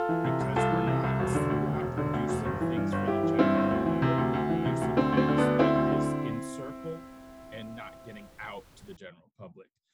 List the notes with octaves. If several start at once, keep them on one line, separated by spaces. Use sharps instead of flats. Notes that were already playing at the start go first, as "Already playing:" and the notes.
Already playing: F4 A4
E3
C3
C2
C2 F4 A4
E3
C3
C2
E1
D3
D2
E1
E1
D3
D2
E1
G1
E3
G2
G1
G1 E4 G4
E3
G2 C4 E4
G1
D2
E3
C3
D2
D2
E3
C3
D2
D3 C4
D2 C4
D3
B3 D4
D2
D3 C4 E4
D2
D3